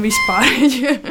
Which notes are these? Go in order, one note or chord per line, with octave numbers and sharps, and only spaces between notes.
C6